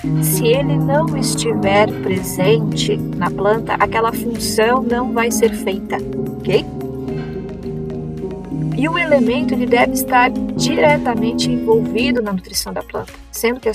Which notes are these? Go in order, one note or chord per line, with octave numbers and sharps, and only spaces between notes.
D#3
F#3
D#3
A3
A3
G#2
C3
F#3
D#3
A#3
C3
C3
E3
G2
A3
G2
A3
A3
G#3
G#3
C3
D2
D2
C3
D#2
F#3
D#2
D#2
F#3
D#3
C4
B2
G#3
C4
C4
G#3
E2
E2
E2
E2
E2
B2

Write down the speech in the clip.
se ele não estiver presente na planta, aquela função não vai ser feita, ok? E o elemento ele deve estar diretamente envolvido na nutrição da planta, sendo que a